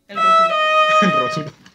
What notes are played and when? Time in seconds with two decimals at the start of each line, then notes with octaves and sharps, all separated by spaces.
0.17 E5
0.53 D#5